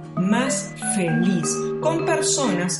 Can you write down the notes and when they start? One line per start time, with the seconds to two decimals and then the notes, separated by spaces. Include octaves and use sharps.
0.17 G3
0.46 D5
0.82 A3
1.08 A#3
1.43 G4
1.82 D3
1.99 G4
2.44 D4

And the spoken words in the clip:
más feliz, con personas